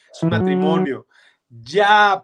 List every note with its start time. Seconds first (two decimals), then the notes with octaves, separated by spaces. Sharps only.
0.23 E3
0.31 A2
0.40 F#3